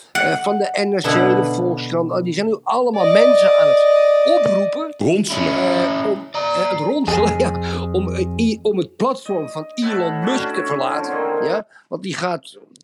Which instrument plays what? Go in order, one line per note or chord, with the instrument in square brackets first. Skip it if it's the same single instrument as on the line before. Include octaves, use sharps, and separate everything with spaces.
[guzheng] F#5
B2 D3 E4 B4 E5 F#5
[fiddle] D5 D#5
[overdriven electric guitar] C#4 E4
D5 A#5
[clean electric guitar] F2 G#4
[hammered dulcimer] D#5
A2 E5 F#5 A5
C#4 D4 F#4
C#5 E5
D3 F3
D#3 A#3 C4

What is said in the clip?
eh, van de NRC, de Volkskrant. ah, die zijn nu allemaal mensen aan het oproepen Ronselen. eh, om eh, het ronselen, ja, om, eh, i- om het platform van Elon Musk te verlaten. Ja, want die gaat